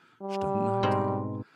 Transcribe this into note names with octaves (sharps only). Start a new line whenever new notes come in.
G3
G#2 B2 C4